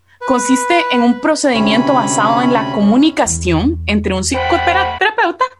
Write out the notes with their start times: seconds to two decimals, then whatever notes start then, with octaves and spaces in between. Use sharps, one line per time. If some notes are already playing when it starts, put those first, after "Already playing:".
0.21 B4
1.54 D2 C3 C#4 B5
3.26 E2
4.34 A3 C5 F#5 G5 B5